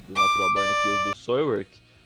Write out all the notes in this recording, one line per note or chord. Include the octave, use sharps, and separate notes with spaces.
D6
D5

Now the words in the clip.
do Natural Born Kills, do Soilwork,